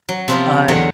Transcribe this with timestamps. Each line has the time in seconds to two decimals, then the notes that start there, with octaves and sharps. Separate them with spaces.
0.09 F#3
0.28 C3 F3 B3 F4 G4 A#4
0.68 E2 D3 F#3 C#5 D#5